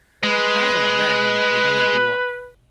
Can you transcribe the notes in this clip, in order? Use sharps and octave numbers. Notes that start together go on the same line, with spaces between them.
G#3 B4